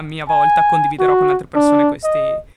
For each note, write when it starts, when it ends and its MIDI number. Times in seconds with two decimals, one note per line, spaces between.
0.29 0.90 80
1.00 1.37 66
1.55 1.90 62
2.04 2.38 75